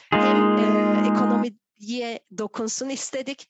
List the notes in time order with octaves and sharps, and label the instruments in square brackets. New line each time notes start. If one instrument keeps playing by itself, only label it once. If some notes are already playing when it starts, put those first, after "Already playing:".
[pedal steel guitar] G#3 A#3 D#4 F4 G#4